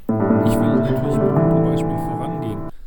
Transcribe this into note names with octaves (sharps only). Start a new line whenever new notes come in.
A2
G2
A2
A#2
A#2
C3
C3
D3
A3
G3
D3
E3